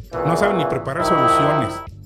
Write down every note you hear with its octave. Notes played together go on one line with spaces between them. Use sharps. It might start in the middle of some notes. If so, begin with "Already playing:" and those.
E2 A#2 C#3 E3
D#3 F3 G3 D#4 E4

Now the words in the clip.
No saben ni preparar soluciones.